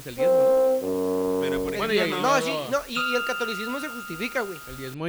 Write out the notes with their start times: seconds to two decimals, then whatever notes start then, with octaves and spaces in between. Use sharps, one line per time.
0.19 C4
0.82 F#2
2.95 D#6 F6 E7 F7